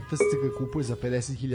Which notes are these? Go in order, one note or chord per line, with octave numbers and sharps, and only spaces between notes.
G#4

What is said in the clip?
TSC ga kupuje za 50.000